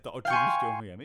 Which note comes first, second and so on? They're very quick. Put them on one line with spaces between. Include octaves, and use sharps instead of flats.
F5 G5 C#6 G#5 C6